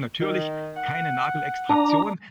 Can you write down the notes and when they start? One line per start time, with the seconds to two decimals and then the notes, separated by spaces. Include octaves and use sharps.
0.20 D#3
0.76 F#5
1.69 D4 A5 A#5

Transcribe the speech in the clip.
Natürlich keine Nagelextraktion.